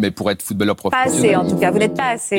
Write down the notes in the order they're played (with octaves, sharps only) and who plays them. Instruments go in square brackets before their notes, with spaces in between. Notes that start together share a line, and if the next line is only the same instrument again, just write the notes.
[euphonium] F2 [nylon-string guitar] E3 [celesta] D#4 E4 A#4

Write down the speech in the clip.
mais pour être footballeur professionnel. Pas assez, en tout cas. Vous n'êtes pas assez.